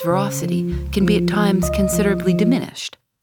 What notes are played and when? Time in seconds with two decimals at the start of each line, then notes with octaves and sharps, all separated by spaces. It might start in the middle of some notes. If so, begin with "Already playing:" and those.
Already playing: C5
0.10 C#3
0.42 F3
0.72 C#2
1.01 F3
1.33 F3
1.62 C#2 D#5
1.93 F3
2.24 F3